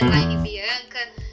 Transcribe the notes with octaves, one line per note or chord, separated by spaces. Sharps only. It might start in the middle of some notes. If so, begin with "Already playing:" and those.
B2
F2
D3
E2